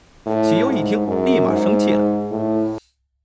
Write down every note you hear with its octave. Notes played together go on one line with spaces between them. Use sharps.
A2
G#2
F#2
G#2
A2